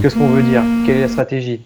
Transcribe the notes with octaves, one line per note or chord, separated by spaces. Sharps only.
A#3